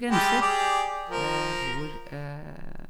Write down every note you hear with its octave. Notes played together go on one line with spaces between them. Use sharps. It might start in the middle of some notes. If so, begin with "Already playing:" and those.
G3 G#3 G4
G4 G#4 D5
F3 A#4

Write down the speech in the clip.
grenser. Eh, hvor eh,